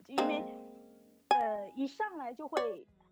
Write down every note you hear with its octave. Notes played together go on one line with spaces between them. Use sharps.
G#3 A#3 C4
G#5
C#5 D5